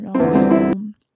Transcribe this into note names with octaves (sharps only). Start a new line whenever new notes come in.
C4
E2 D3 B3
C4
C4 E4